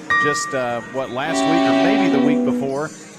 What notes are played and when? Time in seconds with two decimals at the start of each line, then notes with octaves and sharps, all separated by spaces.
0.10 D6 A#6
1.27 C#4 E4 F#4 G4
2.10 B3